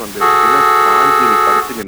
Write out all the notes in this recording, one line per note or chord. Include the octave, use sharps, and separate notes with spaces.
F#4 G#4 A4